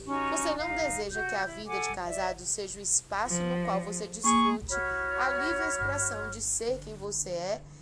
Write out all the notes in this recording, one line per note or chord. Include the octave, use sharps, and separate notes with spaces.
C#4 D#4 F#4 C#6
D#4 F5
F#4 G6
E4
A4 F#5 G#5 D6
D5 E5
F3
A#3 G#4 C#6
F#4 C#5 B5 F6